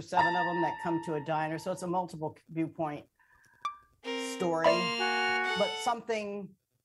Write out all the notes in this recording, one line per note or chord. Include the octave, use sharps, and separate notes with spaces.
A5 A#5 A6
D6
C4 A#4
A#3 D5 E5 B5 C6 F6
F#4 G#5
A4 F#5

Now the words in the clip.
seven of them that come to a diner. So it's a multiple viewpoint story, but something